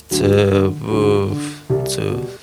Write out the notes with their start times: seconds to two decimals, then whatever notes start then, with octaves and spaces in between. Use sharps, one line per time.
0.11 D2 F#3
0.51 D3
0.91 D2 F#3
1.30 D3
1.70 C2 G3
2.10 B2